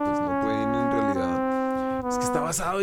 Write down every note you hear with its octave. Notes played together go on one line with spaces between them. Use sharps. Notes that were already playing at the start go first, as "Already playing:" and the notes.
Already playing: D4
C#4
C4
B3